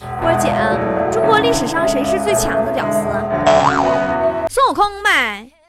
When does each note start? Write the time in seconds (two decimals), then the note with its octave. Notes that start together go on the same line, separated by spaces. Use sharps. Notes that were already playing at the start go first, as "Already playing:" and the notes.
Already playing: E1
0.11 F#5
0.19 E2 B2 G#3
0.28 E5
0.45 C#2 D5
0.63 C#5
0.71 B2 F#3 A3 E4
0.79 D5
0.97 E1 E5 F#5
1.23 E2 C#3 E3 E5
1.48 D3 E5
1.75 G#3 C#4
2.01 C#2
2.26 B2 A3 C#4 G#4
2.52 E2
2.79 D3 G#3
3.04 E1
3.30 D2 D3 F#3
3.56 C#3 E5 F#5
3.82 F#3 B3 F#4 B4
4.08 E2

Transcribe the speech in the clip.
波儿姐，中国历史上谁是最强的屌丝？孙悟空呗，